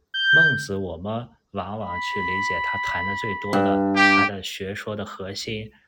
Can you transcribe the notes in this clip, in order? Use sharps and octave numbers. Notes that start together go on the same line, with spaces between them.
G6
B5
G2
G4